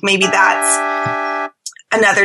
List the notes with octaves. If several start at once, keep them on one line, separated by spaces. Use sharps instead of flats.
D4 G4 E5 G#5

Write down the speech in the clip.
maybe that's another